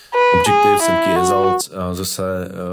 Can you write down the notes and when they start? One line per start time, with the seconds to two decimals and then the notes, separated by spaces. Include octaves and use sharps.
0.14 B4
0.48 G#4
0.83 E4
1.16 F#4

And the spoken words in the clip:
Objective and Results, zase